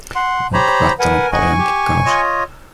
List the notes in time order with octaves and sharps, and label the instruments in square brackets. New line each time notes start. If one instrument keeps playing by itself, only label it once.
[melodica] F#5 C6
[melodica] G4 C#5 [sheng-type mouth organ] C5 A#5 B5
[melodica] A#4 G#5 [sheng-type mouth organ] B4 F#5
[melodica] D#5 F#5 [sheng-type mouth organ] G#5 C#6
[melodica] G4
F4 C#5 D#5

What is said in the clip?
Onko kattonut paljonkin kausia?